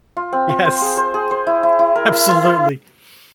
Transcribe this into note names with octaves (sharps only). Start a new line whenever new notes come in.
F4
C4
F4
C5
G#4
C5
G#4
C5
E4
E4
E4
A#4
E4
E4
E4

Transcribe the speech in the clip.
Yes. Absolutely.